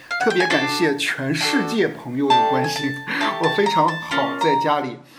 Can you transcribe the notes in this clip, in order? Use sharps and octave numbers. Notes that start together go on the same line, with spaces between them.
F5
F#5
G5
G#5
D4 F#4 A4 A5
D4 F#4 A4
A3 D4 G4 A5
G#5
A5
A3 D4 G4 A5
A5
A#5
A5
A#3 C#4 F4 A5
A#5